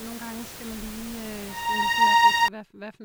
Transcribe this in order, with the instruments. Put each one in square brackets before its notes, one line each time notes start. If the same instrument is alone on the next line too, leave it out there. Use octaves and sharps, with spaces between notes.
[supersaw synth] A#5